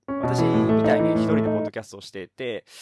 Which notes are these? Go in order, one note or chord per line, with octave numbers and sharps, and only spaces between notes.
C#4
B2
E3
A2
A3
D#4
E3
A2
A3
D#4